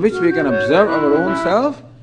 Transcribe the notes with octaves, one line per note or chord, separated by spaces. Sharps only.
F#4 F6
F#4 G6
C#5 G6
A#4 G6
E4 F#6
C#4
E4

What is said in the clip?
which we can observe our own self